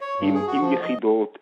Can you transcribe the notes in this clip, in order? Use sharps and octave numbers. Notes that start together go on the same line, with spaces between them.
C#5
G2
G#4
F#4
F3
D#5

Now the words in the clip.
עם, עם יחידות,